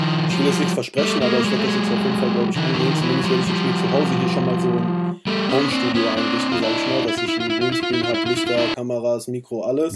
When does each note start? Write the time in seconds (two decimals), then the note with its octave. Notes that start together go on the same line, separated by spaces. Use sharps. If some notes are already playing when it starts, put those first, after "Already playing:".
Already playing: D#3 F3
0.30 F3 G3
0.98 G3 A3
1.21 G#3 A#3
1.44 F#3 G#3
1.56 A3
1.66 F#3 G#3
2.56 D3 E3
2.73 F#3
2.78 D#3 F3
2.97 F3
3.01 E3 F#3
3.24 F3 G3
3.47 F3 G3
5.27 G3 A3
5.49 B3 C#4
5.71 C4 D4
5.95 B3 C#4
6.17 C4 D4
6.52 F4
6.62 D4 E4
7.08 E4
7.17 F4
7.28 E4
7.40 F4
7.50 E4
7.61 F4
7.72 E4
7.83 F4
7.93 E4
8.04 F4
8.14 E4
8.26 F4
8.37 E4
8.47 F4
8.57 D4 E4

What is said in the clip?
ich will jetzt nichts versprechen, aber ich werde das jetzt auf jeden Fall, glaube ich, angehen. Zumindest werde ich jetzt mir zu Hause hier schon mal so ein Home-Studio einrichten, sage ich mal, dass ich ein Greenscreen habe, Lichter, Kameras, Mikro, alles.